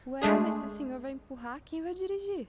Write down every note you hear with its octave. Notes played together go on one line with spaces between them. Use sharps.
G#3 A3 D4 G#4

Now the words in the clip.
Ué, mas se o senhor vai empurrar, quem vai dirigir?